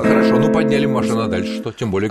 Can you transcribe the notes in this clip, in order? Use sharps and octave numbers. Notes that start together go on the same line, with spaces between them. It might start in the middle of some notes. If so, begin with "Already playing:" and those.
A3 C4 D#4 E4